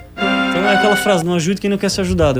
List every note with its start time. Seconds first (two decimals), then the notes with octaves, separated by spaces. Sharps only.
0.18 G3 C4 F5
0.63 F#5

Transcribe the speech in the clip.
Então é aquela frase, não ajude quem não quer ser ajudado.